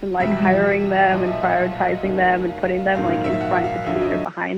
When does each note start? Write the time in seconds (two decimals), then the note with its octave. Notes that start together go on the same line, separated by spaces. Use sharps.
0.20 E2 B2 G3 E5
1.03 D5
1.11 B1 A#2 F3 D#5
1.27 E5
1.42 F#5
1.58 F5
1.80 D#5
2.03 F1 D#2 D#3
2.49 F5
2.64 F5
2.95 A#1 G#2 D#3 F#3 F5
3.24 E5
3.32 F5
3.41 F#5
3.64 F5
3.86 F2 D3 F#3 E5
4.01 D#5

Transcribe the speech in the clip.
and like mm-hmm. hiring them and prioritizing them and putting them like in front, between, or behind